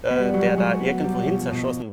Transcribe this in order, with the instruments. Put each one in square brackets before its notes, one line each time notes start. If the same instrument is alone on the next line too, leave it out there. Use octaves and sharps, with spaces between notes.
[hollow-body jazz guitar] B3
[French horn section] G3
[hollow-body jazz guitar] F#3
[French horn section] G#3
[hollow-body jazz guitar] F#3
[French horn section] F#3 [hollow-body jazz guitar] B3
[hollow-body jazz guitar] G3
[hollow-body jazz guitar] B2 [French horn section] F3
[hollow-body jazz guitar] B2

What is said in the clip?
äh, der da irgendwo hin zerschossen